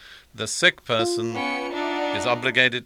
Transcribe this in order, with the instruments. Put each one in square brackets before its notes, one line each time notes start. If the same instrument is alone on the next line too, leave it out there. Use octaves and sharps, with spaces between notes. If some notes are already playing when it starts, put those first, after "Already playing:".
[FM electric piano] F4
[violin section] B3 C#7 [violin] C#4 G5
[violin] D4 D#4 [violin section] D5 E5 F#5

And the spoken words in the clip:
the sick person is obligated